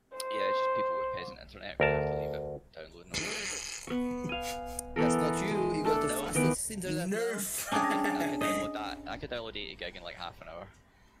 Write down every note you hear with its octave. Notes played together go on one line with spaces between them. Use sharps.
C5
D2 A#4 A5
B3 C#6
F5 G#5
E3 B3 A4 A#4
G#3
A3 D4 A4
D#3 E3 B3 D6
C#4 D4 G#4 G5
D#5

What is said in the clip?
Yeah, it's just people with peasant internet are going to have to leave it downloading. That's not you. You got the No. fastest internet. now. Nerf. I can download that. I could download 80 gig in like half an hour.